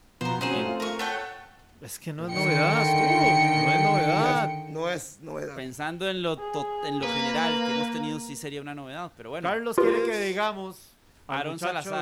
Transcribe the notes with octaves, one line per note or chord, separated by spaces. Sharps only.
B2 F3 B3 C5 A#5
C4 C#4 D#4 F#4 G#4 C5
A3 C4 F4
A#4 C#6
A3 C#5 F#5 G5 A5
D3 D#3 G5 C#7
G#4
A#3 B4
F4 G4 G#4 A#4 B4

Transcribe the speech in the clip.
Bien. Es que no es novedad. estuvo. No es novedad. es- no es novedad. Pensando en lo, en lo general que hemos tenido, sí sería una novedad. Pero bueno, Carlos quiere ¿quién que digamos al Aaron Salazar.